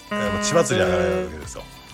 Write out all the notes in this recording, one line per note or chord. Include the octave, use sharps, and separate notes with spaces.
G#3
F#3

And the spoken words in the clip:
えー、血祭り上げられるわけですよ。